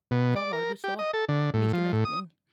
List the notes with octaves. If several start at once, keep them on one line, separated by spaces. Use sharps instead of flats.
B2
D5
A#4
G4
D#5
A4
D3
A2
F3
A2
D#6